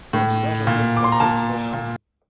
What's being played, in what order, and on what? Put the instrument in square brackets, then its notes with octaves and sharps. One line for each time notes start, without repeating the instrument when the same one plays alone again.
[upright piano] A2
A#2
D6
C6
A#5
A#2 A5
A#2